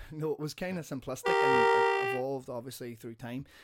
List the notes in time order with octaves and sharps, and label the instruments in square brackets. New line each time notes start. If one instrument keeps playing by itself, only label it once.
[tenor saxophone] G4 [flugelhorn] A#4